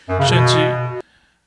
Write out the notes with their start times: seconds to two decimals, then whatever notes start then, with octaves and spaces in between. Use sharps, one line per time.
0.09 F#2
0.19 C#3
0.29 B2